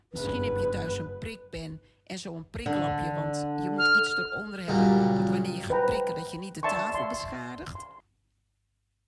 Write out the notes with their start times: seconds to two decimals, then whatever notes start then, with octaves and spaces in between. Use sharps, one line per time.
0.13 F#1 G2 B4
2.66 D3
3.78 F6
4.68 C#2 A#2 F#3 G3
5.70 B4 C5 G5 A#5
6.63 D5 E5 A5 C6 C#6
6.95 E5 C6
7.75 C6